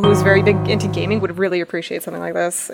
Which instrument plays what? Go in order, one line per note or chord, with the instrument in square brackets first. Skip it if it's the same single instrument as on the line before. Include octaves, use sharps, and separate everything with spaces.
[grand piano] G#1 D#3 F#3 C#6 D#6 G7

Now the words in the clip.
who's very big into gaming would really appreciate something like this.